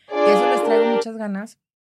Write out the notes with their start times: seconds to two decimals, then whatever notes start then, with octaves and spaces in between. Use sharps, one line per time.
0.12 D4 F4 G#4 D5
0.64 D4 G4 A#4